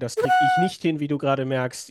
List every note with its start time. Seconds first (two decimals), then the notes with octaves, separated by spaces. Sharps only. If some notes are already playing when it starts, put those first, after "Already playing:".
0.17 A4
0.22 B4
0.27 F#5